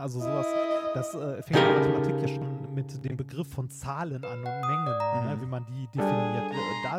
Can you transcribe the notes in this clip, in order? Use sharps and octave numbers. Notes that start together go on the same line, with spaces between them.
E4 D#5
C#3 D#4 G4 A4 A#4
B4
F#5
D#6
D5
A#5
G3 D4 G#4 A4
A#5 C6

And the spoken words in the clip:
Also sowas, das äh, fängt der Mathematik ja schon mit dem Begriff von Zahlen an und Mengen, ne? mhm. ne? wie man die definiert. Äh, da